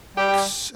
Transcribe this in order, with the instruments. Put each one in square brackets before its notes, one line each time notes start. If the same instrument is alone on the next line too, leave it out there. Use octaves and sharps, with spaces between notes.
[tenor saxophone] G3 [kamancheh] G4